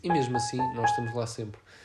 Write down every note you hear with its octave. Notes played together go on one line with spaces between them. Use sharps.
G#5
G#5
A5
G#5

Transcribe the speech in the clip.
E mesmo assim, nós estamos lá sempre.